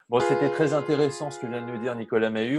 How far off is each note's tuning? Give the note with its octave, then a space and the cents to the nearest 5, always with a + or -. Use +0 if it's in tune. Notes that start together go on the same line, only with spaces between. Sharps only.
F4 +0 G#4 +0 B4 -10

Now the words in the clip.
Bon, c'était très intéressant ce que vient de nous dire Nicolas Mahu.